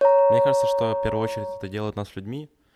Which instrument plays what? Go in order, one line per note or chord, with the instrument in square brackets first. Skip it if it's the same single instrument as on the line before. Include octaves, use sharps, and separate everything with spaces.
[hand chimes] C#5 A#5